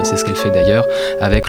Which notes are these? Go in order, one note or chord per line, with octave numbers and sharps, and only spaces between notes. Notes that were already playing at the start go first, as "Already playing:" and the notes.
Already playing: A3 G4 A4 A5
A3 C#5 C#6
G4